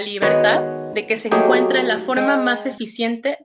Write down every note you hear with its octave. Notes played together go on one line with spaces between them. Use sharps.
D#3 G#3 B3 F#4 C#5
F#3 A3 A#3 D#4 G4 G#4
G#3 G5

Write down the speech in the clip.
libertad de que se encuentre la forma más eficiente